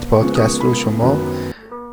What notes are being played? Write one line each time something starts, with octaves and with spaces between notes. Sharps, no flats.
C#3 F3 G#3 B3 C#6
D#6
C#6
B5
F#2 D#3 F#3 B3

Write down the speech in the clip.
پادکست رو شما